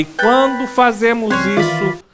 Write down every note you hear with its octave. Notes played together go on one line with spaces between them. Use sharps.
B4 G5 B5 F#6 A6
C#2 G3 C4 C#4 C#5 C6 F#6 G#6
D#3 E3 F4 D5 E5 B5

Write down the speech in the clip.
E quando fazemos isso,